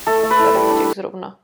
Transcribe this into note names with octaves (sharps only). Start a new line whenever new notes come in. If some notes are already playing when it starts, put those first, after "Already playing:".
A3 A4
A3
B4
E4
G3
D4